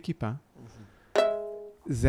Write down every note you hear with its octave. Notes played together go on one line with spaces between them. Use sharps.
G#3 E5